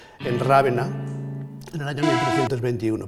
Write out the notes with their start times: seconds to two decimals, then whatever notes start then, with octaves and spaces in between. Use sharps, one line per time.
0.20 C#3 G3 A3
2.03 E4 F5 F#5